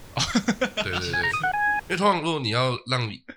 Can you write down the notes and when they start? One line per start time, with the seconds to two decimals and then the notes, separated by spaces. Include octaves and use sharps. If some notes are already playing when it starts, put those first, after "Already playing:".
1.13 G#5
1.23 A#5
1.33 D#6
1.43 F#5
1.53 G#5